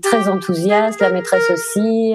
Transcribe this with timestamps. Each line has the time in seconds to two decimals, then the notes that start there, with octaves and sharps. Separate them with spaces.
0.04 G4
0.69 G#4
0.99 A#4
1.32 A#4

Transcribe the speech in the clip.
très enthousiastes, la maîtresse aussi.